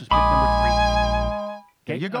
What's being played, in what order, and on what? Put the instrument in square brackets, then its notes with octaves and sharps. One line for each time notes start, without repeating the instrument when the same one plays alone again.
[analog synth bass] A#1 [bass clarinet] G#3 [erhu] G#5 [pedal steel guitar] B5 D6 D#6